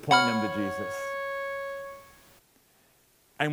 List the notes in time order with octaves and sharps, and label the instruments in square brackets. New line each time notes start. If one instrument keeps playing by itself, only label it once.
[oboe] C#5 [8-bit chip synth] F#5 B5 F6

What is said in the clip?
pointing them to Jesus. And